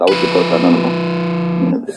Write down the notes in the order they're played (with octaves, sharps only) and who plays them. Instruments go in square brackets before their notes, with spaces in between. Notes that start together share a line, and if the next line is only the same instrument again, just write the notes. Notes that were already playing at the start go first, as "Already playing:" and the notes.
[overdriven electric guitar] F3 B4